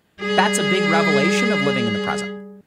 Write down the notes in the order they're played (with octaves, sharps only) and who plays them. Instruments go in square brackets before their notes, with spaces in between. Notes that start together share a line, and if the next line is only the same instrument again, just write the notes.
[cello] G3 G#4